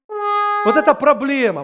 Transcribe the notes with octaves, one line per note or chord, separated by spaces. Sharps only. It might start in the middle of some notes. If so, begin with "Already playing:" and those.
G#4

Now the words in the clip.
Вот это проблема.